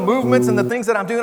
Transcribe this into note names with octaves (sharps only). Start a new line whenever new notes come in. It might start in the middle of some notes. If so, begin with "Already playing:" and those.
Already playing: B3
B2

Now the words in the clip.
movements and the things that I'm doing.